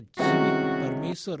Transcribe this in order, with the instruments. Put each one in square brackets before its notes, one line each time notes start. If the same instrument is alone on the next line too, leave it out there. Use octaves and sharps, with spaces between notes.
[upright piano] C2 C3 D#3 G#3 C#4 [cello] F#4